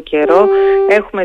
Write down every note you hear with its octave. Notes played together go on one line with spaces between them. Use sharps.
G4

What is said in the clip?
καιρό έχουμε